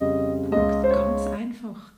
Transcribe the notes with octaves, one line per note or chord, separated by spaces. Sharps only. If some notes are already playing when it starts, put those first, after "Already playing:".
Already playing: F2 C#3 G3 D#5
C#2 C#3 G#3 D#5
C5
C#5